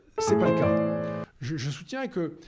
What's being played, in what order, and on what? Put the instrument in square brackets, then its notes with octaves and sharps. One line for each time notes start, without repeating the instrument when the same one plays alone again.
[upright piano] A4
A2 G#4
E3 C5
A2 D5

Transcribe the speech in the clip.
ce n'est pas le cas. Je, soutiens qu'il